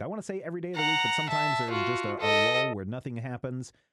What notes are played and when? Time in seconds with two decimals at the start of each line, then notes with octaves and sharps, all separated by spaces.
0.76 F#5 A#5
1.30 E5 A5
1.72 F4 F#4
2.20 A4 D#5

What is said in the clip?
I want to say every day of the week, but sometimes there's just a, a lull where nothing happens.